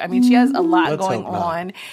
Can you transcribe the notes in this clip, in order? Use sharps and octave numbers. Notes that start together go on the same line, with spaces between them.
B3
C#4
F#4
E4